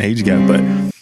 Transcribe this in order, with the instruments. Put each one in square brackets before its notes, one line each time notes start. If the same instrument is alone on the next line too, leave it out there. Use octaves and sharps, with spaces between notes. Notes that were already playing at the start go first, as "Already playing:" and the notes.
[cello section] C#3 G3 C4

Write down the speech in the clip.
age gap, but